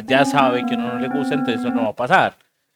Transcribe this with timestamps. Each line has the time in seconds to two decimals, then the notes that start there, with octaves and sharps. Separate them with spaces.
0.08 C4
0.16 C#4
0.40 B3
0.63 A#3
0.87 B3
1.11 C4
1.35 B3
1.58 B3
1.68 C4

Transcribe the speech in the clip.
ya sabe que uno no le gusta, entonces eso no va a pasar.